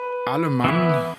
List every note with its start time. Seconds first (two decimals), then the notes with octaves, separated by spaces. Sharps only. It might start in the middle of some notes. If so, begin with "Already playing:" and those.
Already playing: B4
0.64 E3 B3 E4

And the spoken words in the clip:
alle Mann